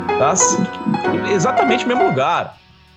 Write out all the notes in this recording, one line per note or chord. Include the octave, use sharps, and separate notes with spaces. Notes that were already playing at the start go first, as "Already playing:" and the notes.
Already playing: F#2 F3 B3
G#4 G#5
B4 B5
G#5
G#2 F#3 B3 F#4 F#5
F5
F#4 F#5
F#5
F5